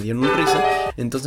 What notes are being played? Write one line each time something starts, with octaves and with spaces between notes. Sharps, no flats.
G4 A4 B4
G#4 D5 F#5
D#5